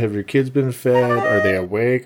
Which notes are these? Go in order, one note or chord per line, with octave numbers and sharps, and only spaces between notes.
A#5
F#4
D5
G4
D#5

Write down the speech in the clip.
Have your kids been fed? Are they awake?